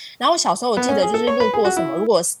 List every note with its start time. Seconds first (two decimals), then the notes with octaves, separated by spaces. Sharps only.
0.77 B3
0.89 C#4
1.02 G#4
1.14 A4
1.27 C#5
1.40 B4
1.54 G#4
1.65 F#4
1.77 E4